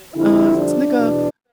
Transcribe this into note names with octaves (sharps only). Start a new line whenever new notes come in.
F2 D3 G3 C4 E4
D4
E2 B2